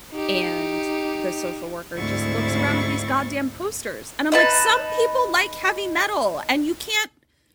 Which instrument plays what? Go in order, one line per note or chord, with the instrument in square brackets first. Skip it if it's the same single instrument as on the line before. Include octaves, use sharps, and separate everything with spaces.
[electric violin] D#4 G4
[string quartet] D2 G#2 C4 E4 C#6 A6
[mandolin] D#4 B4 A5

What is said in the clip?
And the social worker just looks around at these goddamn posters. And I'm like, some people like heavy metal, and you can't.